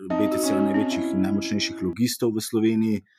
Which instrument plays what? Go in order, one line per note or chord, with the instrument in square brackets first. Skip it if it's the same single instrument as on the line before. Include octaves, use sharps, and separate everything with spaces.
[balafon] C4 [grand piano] D#4
[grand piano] D#4 [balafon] F#4
[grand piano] C#4
[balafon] F#4
[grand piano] C#4
[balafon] C4 [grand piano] D#4
[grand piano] E4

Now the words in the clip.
BTC največjih in najmočnejših logistov v Sloveniji,